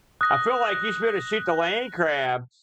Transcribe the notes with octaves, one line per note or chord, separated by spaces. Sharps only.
D#6 F#6 A#6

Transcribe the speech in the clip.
I feel like you should be able to shoot the land crab